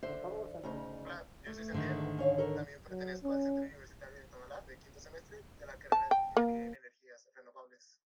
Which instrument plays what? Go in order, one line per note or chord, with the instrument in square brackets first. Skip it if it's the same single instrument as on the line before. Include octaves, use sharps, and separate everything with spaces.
[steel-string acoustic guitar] D3 [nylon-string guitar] C5 E5
[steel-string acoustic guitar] D2 C#3 D#4
A3
[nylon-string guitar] G#2 D3 D#3
[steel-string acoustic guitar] C#4 C#5 F5
A4 A#4 C#5
[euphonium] F#3
C#4
[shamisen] A5
G5
A#3